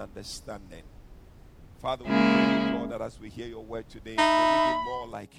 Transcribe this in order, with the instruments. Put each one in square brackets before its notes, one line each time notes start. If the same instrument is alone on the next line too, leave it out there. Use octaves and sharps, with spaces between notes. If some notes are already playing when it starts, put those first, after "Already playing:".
[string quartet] C#3 G#3 A#3 E4 G#4
[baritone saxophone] D#4 [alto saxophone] E5 [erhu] B5